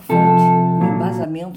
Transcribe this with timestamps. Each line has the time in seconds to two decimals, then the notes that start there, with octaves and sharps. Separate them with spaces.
0.09 C3 F3 A4
0.81 A#2 F#3